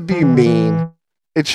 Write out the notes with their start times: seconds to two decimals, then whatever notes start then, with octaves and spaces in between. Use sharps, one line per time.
0.11 F3
0.23 E3
0.34 D3
0.46 E3